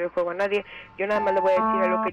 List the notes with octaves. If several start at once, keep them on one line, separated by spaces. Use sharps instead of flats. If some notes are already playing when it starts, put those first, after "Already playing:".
A5
A3